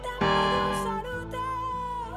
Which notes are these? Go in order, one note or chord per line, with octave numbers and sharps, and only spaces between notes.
D#2 G3 D5 G#5 C6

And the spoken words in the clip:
tempo di un saluto.